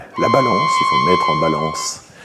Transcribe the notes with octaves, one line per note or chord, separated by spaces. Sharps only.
C6 C#6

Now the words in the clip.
la balance, il faut mettre en balance